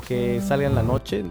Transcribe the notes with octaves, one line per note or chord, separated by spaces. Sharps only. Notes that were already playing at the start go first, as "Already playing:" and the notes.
G3
D2 A2 F3